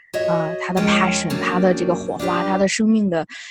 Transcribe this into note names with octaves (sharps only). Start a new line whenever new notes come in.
F#4 C#5 D#5 E5
D#2 F3 G#3 C#4 C#5 G5
F#2 C#3 F#3 G3 A#3 D4
D4 F4 G4 B4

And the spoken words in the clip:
啊他的 passion，他的这个火花，他的生命的